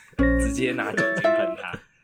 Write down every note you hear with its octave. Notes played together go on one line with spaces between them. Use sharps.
A#1 C#4 C5 A#6
E4
E4 C#5 A6
E4 F4 E5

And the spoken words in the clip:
直接拿酒精喷它。